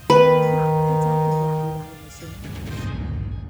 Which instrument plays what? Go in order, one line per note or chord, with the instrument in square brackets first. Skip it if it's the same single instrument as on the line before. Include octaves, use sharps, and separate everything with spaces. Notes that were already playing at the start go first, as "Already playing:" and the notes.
[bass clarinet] D#3 [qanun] B4